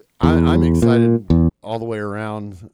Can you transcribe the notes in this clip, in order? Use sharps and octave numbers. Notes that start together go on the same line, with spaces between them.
E2
A#2
E2